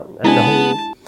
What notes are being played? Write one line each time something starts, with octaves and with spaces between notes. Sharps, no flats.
G#3 B3 D4 E4 G#5 A5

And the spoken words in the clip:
أنه